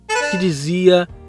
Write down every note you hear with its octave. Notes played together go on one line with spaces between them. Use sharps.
A4
B4
D4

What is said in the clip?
que dizia: